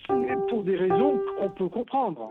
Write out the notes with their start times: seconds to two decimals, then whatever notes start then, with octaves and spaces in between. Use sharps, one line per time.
0.09 G4
0.29 G4
0.90 G4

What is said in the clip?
Mm. pour des raisons qu'on peut comprendre.